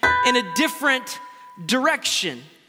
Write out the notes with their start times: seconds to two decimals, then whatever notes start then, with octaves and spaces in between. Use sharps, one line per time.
0.03 B4 B5 G6 A6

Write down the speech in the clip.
in a different direction.